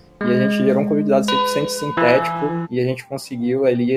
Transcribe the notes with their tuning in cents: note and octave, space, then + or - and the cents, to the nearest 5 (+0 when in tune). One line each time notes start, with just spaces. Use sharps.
G#3 -5
B4 +30
E3 +40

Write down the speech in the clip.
e a gente gerou um conjunto de dados 100% sintético e a gente conseguiu ali